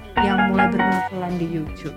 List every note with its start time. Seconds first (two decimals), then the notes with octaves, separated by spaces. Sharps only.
0.17 A#3 F#5 A#5
0.31 F#5
0.38 A#3 F5 G#5
0.58 A#3 F5 G#5
0.79 C#4 F#5 A#5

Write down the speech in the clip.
yang mulai bermunculan di YouTube.